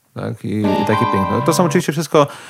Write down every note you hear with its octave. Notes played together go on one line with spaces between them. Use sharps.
G#3 A3 D4 A#5
G5 B5 C6 G6
C#2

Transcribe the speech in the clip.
Tak? I, I, takie piękno. To są oczywiście wszystko